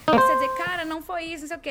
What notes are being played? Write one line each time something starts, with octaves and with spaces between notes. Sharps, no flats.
D#4
A#3
C5